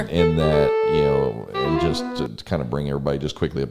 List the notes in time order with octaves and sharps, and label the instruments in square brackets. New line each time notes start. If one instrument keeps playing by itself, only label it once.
[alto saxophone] A4
G4
A4
G4
E4
F4
B3
B3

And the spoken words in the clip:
And in that, you know, and just to kind of bring everybody just quickly up